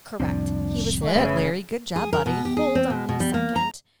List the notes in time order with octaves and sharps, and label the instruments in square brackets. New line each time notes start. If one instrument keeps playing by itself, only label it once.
[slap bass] C2 A2 [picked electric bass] F2 F3 C4 [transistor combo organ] D4
[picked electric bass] F#1 [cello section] C#3 [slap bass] A3 [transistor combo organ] B4 E5
[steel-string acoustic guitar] G#4
A#4
B2
G4
G#4
C4
B2
B2
G3
A#3
A#5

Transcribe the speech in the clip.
Correct. He was Shit, like, Larry, good job, buddy. hold on a second.